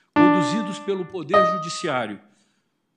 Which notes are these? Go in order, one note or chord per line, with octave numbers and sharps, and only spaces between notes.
D4
D#5